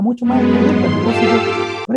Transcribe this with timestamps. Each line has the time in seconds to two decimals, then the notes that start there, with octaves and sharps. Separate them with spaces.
0.22 F#2 G#3 B3
0.65 G#2 C6
0.97 F4 G4 A4 F5 A5 E6
1.37 D6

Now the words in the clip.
mucho más estridentes a propósito por